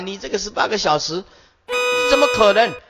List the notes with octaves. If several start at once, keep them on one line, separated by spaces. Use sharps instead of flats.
B4 D#6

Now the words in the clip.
你这个十八个小时，你怎么可能？